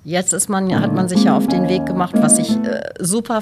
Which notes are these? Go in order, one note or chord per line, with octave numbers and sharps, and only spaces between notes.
A#2 D3 D#3 G3 A3 C#4
F3 G#3 A#3 C4 F4 G4
D#2 C#4 F5 G#5
G#3 A#3 B3 C#4 E4 A#4
A3 B3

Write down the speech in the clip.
Jetzt ist man, hat man sich ja auf den Weg gemacht, was ich äh, super